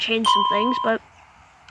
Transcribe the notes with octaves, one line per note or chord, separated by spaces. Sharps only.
B5 C6 G7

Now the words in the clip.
change some things, but,